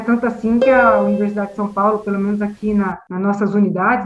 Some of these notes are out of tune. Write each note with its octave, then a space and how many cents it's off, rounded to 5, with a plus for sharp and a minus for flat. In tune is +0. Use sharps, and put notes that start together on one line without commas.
C5 +15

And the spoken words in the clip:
Tanto assim que a Universidade de São Paulo, pelo menos aqui na, nas nossas unidades,